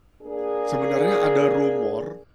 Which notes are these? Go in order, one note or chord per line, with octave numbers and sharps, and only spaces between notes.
A#3 D4 G#4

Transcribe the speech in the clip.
Sebenarnya ada rumor,